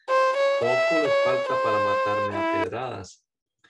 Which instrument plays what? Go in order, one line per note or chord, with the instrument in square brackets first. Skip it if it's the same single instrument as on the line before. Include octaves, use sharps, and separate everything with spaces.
[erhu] C5
C#5
E5
C#5
C5
E4